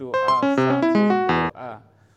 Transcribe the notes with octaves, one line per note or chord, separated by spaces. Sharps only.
C5
C6
C#4
C3
C#4
E4
G#3
F#4
E2